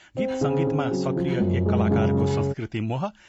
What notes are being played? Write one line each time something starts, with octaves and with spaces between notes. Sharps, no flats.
C4
C#3
C#3
F#3
F3
F#2
G#3
C#3
C#4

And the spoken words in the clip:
गीत संगीतमा सक्रिय एक कलाकारको संस्कृति मोह